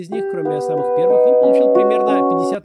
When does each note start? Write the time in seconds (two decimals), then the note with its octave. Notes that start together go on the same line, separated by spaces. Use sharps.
0.12 G4
0.45 B3
0.77 B4
1.10 D#4
1.43 C#4
1.75 F#4
2.08 C#4